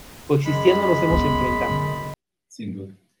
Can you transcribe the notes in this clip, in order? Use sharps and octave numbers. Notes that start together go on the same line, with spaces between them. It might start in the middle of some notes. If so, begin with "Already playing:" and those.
F#2 G#3 B5
B3 C#4
D3